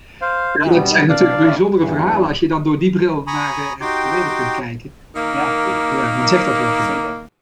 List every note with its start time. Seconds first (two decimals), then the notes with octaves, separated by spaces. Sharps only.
0.22 C5 F5
0.74 B2 G3 B3
1.09 D4 D5 F5
1.81 E2 G2 E3
3.27 G#5 A#5 B5 C#6 D#6
3.81 D#4 F#4 G4 G5 C6 D6
5.16 D#3 A#3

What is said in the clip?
ja dat zijn natuurlijk bijzondere verhalen. Als je dan door die bril naar het verleden kunt kijken, ja. ja, dan zegt dat wel veel. Zeker.